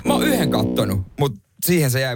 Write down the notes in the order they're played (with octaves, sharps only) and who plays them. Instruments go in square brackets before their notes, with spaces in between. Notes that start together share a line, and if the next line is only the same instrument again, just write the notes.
[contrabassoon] B1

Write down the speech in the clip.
Mä oon yhden kattonut, mutta siihen se jäi.